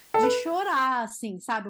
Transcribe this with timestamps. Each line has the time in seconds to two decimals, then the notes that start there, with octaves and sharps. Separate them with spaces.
0.14 A4
0.23 B4